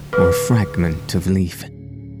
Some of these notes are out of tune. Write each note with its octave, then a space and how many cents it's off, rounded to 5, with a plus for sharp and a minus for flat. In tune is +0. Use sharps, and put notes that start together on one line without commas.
G#4 +0 B4 +0 D6 -35